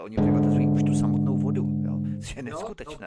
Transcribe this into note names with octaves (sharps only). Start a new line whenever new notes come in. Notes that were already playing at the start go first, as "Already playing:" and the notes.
G#2 D3